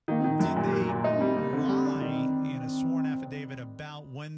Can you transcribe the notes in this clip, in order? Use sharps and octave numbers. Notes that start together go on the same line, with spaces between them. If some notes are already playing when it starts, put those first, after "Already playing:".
D#3 A#3
D#3 C4
D#4
F#2
F#4
A#2 G4
A#3
F#4
A#2
A3 D#4
D4
G3 C4
G3 A#3
D3 C4
G3
D4
D#3